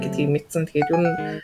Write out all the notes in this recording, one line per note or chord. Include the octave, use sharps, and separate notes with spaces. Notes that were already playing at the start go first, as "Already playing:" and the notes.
Already playing: C3 F#3 A3
F#5
G#5
F#5
D#3 G#3